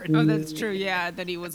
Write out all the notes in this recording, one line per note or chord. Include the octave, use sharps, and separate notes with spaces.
D#3